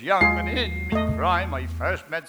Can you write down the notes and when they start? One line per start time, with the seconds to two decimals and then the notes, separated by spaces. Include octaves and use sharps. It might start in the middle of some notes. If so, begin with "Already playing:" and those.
0.21 D#2 G#3 F4 G#4 C7
0.92 E2 A3 D#5